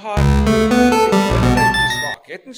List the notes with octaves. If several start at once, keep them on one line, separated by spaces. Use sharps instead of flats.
C#2
A3
B3
A4
G3
A#1
B2
A5
A6
A#6